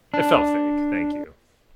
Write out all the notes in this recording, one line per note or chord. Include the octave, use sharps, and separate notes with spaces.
D4